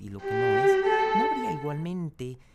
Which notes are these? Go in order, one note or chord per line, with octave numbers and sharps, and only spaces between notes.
G4
A4